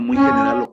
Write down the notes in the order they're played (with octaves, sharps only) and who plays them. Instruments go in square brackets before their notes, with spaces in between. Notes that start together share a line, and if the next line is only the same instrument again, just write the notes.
[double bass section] C#4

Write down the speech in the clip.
muy general lo